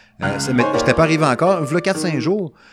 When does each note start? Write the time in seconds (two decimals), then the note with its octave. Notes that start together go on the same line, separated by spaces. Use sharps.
0.22 C#2 F6 F#6
0.59 D#4 C5 C#5 G#5 C6
0.73 A#3 F4 G4 A#4 C#5 D5
1.47 D5
1.95 D#3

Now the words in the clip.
Euh, ça m'est- J'étais pas arrivé encore. Il y a 4-5 jours.